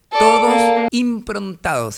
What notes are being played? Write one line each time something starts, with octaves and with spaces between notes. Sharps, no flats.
A4 D5
A#3